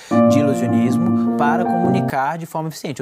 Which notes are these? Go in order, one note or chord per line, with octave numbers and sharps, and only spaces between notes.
A#2 D5
A#2
F3
A#2
A#2
A#2
A#3
A#3
A#3 G5
C3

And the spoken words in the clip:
de ilusionismo para comunicar de forma eficiente.